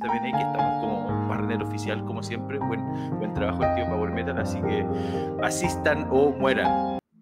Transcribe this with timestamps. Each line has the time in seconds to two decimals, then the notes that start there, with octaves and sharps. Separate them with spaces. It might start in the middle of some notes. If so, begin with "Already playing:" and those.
0.01 G#5
0.08 A#3 G5 A#5
0.33 D3 F5 G#5
0.59 D3 F5 G#5
0.83 A#3
1.09 G#2
1.35 G#2
1.60 G#2
1.85 G3
2.10 D#3
2.35 C4
2.61 C3 G5 A#5
2.86 D#3
3.12 F3
3.36 F2
3.61 F2 D#5 G5
3.88 F3
4.12 C4
4.38 G2
4.63 F3 G4 A#4
4.88 C4 G#4
5.13 D#3 G4 A#4
5.39 D#3 C5 D#5
5.63 F2 G5 A#5
5.90 A#3
6.15 C4
6.40 G3
6.65 C4 F5 G#5